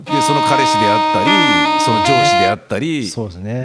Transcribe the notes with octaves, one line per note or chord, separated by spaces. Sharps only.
D#4
D4
D#4
F4